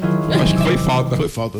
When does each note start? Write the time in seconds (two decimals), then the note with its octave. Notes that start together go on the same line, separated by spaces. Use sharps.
0.02 D#3 F#3 E4 F4 G#4
0.32 C3 E3 G#3 C4
0.56 D6 E6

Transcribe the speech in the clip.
não. Acho que foi falta. Foi falta.